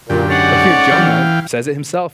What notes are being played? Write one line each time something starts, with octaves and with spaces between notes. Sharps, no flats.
F#2 A#2 D3 G4
G#2 C#4 D5 F#5
E3 F5 G5